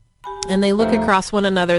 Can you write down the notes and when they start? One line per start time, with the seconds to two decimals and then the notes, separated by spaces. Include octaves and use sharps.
0.24 G4 G#5 B5
0.79 D#2 F3 A3 B4 A#5